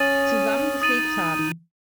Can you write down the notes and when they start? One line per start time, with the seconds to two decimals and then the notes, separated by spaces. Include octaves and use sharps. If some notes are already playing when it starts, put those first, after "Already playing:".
Already playing: C#4 D#6 A6 D#7 F#7
0.81 D#4 D#6 A6 D#7 F#7